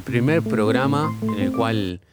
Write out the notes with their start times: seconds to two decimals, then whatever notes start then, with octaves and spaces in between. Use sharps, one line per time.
0.08 C3
0.28 A2
0.46 A3
0.66 C4
0.84 A2
1.03 A2 C6
1.22 A3
1.29 C6
1.41 C4
1.54 D6
1.60 A2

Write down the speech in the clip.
primer programa en el cual